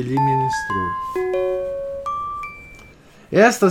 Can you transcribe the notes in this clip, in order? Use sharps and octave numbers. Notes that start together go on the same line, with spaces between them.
A5
G#6
C6
F#4
C#5
D6
D7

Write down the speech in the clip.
lhe ministrou. Esta